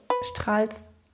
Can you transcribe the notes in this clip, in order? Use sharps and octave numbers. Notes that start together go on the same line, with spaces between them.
B4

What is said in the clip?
strahlst